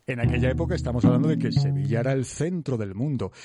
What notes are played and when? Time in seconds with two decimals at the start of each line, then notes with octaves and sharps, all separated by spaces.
0.23 D#2 B2
1.04 B2 E3 A#3 C#4
1.56 C#3